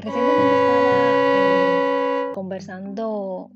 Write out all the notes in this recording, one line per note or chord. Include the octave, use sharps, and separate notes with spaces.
C#4 B4